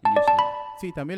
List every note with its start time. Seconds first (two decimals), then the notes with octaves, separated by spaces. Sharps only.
0.05 A5
0.16 D5
0.28 A5
0.39 B5